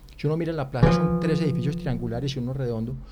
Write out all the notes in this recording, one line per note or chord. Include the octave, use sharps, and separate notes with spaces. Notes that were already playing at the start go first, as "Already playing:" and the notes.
E3 F3